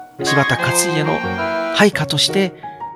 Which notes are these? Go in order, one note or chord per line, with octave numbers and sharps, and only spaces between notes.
D#5 C6 C#6 G#6 A#6
F3 C5 G5
A#3 G5 A#5
E4 B4 E5 F6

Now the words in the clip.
柴田勝家の配下として